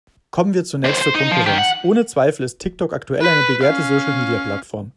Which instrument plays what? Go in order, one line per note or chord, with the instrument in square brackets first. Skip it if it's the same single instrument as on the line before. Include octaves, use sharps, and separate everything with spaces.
[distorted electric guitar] D#2 C5
C5
D#4
F3
D#3 G4
F#5
[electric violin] B4
C#4 F5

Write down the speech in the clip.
Kommen wir zunächst zur Konkurrenz. Ohne Zweifel ist TikTok aktuell eine begehrte Social-Media-Plattform.